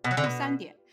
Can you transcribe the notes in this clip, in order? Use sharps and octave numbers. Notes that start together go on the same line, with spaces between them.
B2
F#3
D3
B2